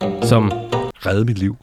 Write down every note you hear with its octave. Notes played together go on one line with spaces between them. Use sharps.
G2 F#3
A#2
F4
B2 G4 B4 A#5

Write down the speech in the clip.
Som... Redde mit liv.